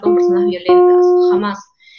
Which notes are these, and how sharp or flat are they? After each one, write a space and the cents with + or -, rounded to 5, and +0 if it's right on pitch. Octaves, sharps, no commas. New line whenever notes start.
F4 +20
F4 +45